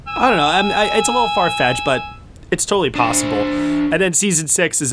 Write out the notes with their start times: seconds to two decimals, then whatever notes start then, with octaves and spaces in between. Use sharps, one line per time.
0.08 G#5 E6
2.96 D4 C5